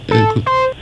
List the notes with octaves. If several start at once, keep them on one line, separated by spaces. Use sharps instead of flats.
A4
C5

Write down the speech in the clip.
Eh,